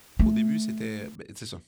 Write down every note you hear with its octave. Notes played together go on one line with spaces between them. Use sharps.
A3